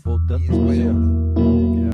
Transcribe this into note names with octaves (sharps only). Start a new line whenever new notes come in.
E2
B2 F#3 A#3 E4
E2
B2 F#3 A#3 E4